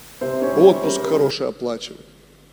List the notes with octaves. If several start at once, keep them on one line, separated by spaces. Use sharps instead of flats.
C3 C4 C5
C#4 C#5
G3
C#4 C#5
G3 A#4
A#4
C#3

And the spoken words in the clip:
отпуск хороший оплачивать.